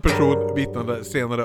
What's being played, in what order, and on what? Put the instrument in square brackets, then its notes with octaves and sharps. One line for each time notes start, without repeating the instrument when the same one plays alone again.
[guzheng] G2 F#3 G3 G#4 A#4